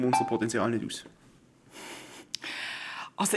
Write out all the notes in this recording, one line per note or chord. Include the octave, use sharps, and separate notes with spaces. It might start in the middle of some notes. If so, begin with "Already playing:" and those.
G5 A5